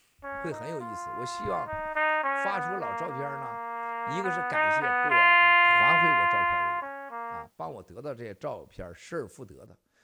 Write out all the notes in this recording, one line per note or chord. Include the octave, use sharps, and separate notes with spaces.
C#4
D#4
F4
D#4
D#4
C#4
B3
A#3
A#3
B3
D#4
B3
F4
C#4
A#3